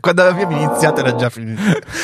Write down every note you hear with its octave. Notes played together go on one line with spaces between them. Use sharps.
F3
A#2 F3 F#5 B5
F3 B3 C#4 D4
G#2 B2 A#4
C3 E3
C4